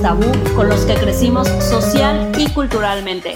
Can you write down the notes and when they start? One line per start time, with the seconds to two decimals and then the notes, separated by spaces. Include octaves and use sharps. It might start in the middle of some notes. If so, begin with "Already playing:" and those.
Already playing: G3 G#3 G#4
0.09 E3
0.26 G2
0.41 G#2 G4
0.57 F3
0.65 B4
0.73 G#2
0.89 F2 C5
1.04 F2
1.20 F2
1.36 G3 C#5
1.52 A#2
1.60 D5
1.67 G3
1.83 G#3 D#5
1.99 G#3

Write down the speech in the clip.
tabú con los que crecimos social y culturalmente.